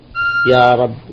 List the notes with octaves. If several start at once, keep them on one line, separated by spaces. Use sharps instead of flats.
F6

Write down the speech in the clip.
يا رب